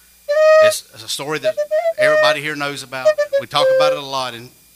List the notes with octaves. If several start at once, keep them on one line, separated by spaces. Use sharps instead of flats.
D5
D#5
D#5
D5
D#5
F5
E5
D#5
D#5
D5
C#5
C5